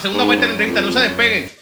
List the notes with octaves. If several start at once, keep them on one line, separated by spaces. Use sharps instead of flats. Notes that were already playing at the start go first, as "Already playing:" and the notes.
G#2
F#2
F#2
F2
F#2